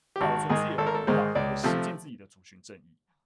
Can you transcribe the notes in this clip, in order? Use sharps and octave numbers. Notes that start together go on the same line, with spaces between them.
G4
G#1 F#4
G#2 D#3 G#3 G#4
G#1 A4
A#4
A4
G#2 D#3 G#3 C5
C#2 D5
C3 F3 A3